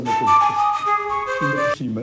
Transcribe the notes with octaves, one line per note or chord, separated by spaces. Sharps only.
A5
D6
G#5
D#6
D#6
G#4
C#6
C5
C5
D5